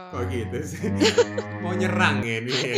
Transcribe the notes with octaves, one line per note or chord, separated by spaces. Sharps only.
F#2
G2
G#2